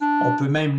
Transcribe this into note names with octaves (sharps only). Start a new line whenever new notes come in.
D4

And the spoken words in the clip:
on peut même